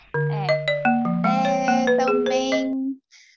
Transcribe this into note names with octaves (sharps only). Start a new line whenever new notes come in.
D3
D#5
D5
A#3
F3
G#3
C#5
A#3
B4
G#4
C5
D#5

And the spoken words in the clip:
É, é, também